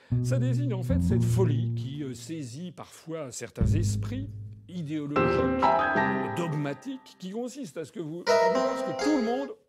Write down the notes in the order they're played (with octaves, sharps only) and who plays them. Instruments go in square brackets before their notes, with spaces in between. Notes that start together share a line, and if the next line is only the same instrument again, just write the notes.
[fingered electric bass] B2
F2
A#2
[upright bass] G#1
[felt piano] E2 A#2 G4 C5 E6 E7
C4
E5 G5 G#5 A#5 B5 E6
D#6 G6 G#6
C3 G3 G4 A5 A#6
[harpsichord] A#4 B4 D#5 E5 A#5
C4
G#4 F5